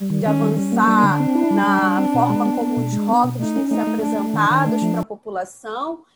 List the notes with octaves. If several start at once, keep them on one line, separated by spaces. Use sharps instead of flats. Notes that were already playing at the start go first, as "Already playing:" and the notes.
Already playing: G3
D#3
D#3 C#4
G3
G3 C#4
A#3
G3 D4
D3
C4
E4
G3
G3
G3
C4
B2
G#3
B3
B3
B2
G#3
B3
B2
A3 D#4
C#4
A3 D#4
A3
A3 D4
A3
D#3 D4
D#3
A3
F3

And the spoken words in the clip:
de avançar na forma como os rótulos têm que ser apresentados para a população.